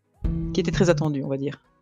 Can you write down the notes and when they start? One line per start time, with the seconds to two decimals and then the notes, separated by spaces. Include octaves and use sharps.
0.24 E3
0.73 D3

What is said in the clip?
qui était très attendu, on va dire,